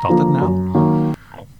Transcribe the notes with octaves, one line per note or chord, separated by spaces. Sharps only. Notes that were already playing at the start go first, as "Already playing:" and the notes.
Already playing: A#5
D3 F3 A#3
F#2
D#3 F#3 A#3